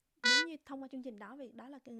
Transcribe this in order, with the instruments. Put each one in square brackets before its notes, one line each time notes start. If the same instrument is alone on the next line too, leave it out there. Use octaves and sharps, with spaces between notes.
[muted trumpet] B4